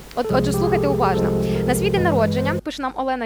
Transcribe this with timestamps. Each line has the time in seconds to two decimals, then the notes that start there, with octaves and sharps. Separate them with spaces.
0.25 A4
0.30 C2 C3 F3 G#3 G#4
0.54 G4
0.63 G#4
0.73 A4
1.14 C2 C3 F3 G#3 A4
1.55 A#4
1.97 G2 E3 G#3 B4
2.39 C5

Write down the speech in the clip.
От, отже, слухайте уважно. На свій день народження пише нам Олена.